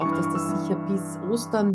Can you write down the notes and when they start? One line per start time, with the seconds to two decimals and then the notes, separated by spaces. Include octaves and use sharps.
0.01 G2 E3 C#6
0.13 F6
0.24 C#6
0.35 E6
0.46 G2 E3